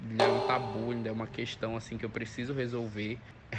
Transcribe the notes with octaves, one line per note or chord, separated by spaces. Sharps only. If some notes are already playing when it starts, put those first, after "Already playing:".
G3 G#3 D4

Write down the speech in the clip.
é um tabu, ainda é uma questão assim que eu preciso resolver.